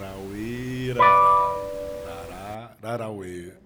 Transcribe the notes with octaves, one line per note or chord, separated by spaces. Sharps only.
B4 D5